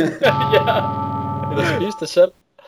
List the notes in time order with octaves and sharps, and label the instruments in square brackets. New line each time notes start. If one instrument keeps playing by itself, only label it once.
[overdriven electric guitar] G2 A#2 [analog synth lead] C#3 [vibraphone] A5 D6 E6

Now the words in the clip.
ja, Eller spise det selv?